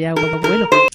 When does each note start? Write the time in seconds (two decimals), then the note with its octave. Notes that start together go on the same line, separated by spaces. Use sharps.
0.16 A#4
0.44 A#4
0.72 C5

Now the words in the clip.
ya abuelo,